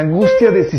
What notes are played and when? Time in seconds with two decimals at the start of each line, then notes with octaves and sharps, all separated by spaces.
0.21 C5
0.40 A#4